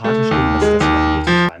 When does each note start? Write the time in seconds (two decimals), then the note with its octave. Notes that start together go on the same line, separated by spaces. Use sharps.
0.04 A3
0.31 D#2
0.62 G#3
0.80 D#2
1.27 F3